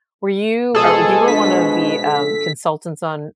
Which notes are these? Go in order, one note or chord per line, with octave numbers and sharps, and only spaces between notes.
B2 F3 G#3 G#4 A4
D4 B6
A4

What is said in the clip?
Were you or you were one of the um, consultants on?